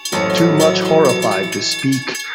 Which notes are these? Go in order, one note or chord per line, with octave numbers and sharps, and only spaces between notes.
A1 F#3 E4 A4 C5 C#5 A5 C#7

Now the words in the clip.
Too much horrified to speak,